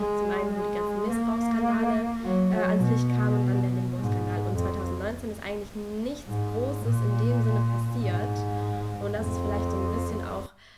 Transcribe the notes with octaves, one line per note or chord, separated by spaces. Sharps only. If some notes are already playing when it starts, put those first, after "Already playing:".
Already playing: G#3
G#3
A#3
F#3
F#3
B2
G#2
F2
G#2
A#2
G#2
F2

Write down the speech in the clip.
Zum einen, wo die ganzen Missbrauchsskandale äh, ans Licht kamen und dann der Limburg-Skandal. Und 2019 ist eigentlich nichts Großes in dem Sinne passiert. Und das ist vielleicht so ein bisschen auch,